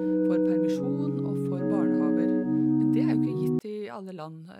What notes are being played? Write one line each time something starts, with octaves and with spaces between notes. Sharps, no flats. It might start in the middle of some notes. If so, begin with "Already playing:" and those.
Already playing: F#3 D#4 B4
C#3 F#3 C#4 G#4
F#3 B3 D#4 G#4 C#5
C#3 B3 D#4
D#3 B3 F#4